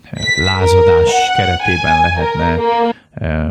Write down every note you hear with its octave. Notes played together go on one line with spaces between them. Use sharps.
B6
A#4
F#5
G#5
A#4
A#3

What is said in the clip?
lázadás keretében lehetne